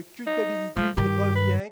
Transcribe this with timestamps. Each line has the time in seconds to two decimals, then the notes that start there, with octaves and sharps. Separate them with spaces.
0.27 D#4
0.77 F3 G#3
0.97 G2 D#3 G4
1.35 B4